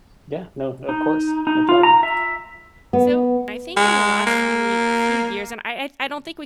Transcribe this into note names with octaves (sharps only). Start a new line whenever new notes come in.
D#4
D#4
F4
A#5
E5
B3
G#3
A#3